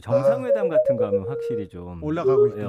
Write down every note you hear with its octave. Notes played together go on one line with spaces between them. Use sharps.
C#5
C#5
C#5
B4
D#5
C#5
B4
B4
A#4
G4
G#4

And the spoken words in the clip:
정상회담 아. 같은 거 하면 확실히 좀 올라가고 있어요.